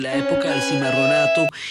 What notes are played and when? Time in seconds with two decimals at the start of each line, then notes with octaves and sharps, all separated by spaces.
0.12 C#4
0.47 B4 G#5
0.84 E5